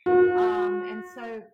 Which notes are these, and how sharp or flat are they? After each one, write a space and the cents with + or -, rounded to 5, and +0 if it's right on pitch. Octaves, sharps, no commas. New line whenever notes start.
F#4 -40